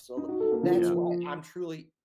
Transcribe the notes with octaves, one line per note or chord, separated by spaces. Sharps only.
D#4
F#4
A4
A#3
F3